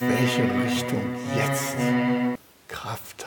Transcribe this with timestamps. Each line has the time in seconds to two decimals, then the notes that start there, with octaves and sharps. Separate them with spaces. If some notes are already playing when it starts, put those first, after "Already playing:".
Already playing: B2
0.76 B2
1.26 C#3
1.76 B2